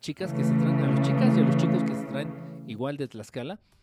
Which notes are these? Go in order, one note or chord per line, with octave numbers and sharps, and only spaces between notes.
C#3 E3 A3